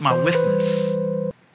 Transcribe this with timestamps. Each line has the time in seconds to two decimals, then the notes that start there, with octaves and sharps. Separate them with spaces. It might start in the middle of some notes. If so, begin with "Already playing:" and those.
0.10 E3 C5
0.35 B4
0.47 G3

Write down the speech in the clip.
my witness.